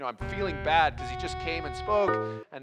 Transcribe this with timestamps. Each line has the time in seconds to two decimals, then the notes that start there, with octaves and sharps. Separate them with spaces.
0.20 D#1 C#2 A#2 G3
0.99 F#4
2.08 A2 E4 A4 C5